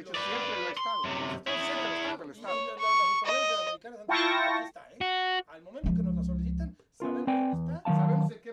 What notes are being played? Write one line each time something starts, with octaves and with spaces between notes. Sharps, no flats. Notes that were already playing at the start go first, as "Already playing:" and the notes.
B4 D5
C6
F#2 C3
E4 G#4
C#5
C#6
D#5
E4 F4 G5 A5 C#6 A#6
F#4
C#2 F3
B3 C#4 F4 A#4
C4 B4 D5 G5 G#5
E2
D#3 F#3 C4 F5 A5